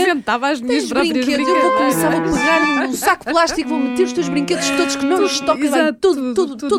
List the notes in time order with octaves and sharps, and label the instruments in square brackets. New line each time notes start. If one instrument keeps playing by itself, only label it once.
[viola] C5
E3
A5 D6
[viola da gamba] B3
F3
C#4
C#4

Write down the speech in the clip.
inventava as minhas Tens próprias brinquedos, eu vou começar, vou pegar num saco de plástico, vou meter os teus brinquedos todos que não lhes toca, vai Exato, tudo, tudo, tudo,